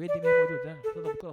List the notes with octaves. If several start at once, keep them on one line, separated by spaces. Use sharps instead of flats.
D5
B4
A4
A4